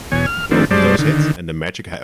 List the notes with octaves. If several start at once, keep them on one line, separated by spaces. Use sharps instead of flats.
E2 B2 C#5 G#5
F6
D#3 F3 A3 C4 D4
F#2 G3 G#3 C5 D5 A5
D3 D#3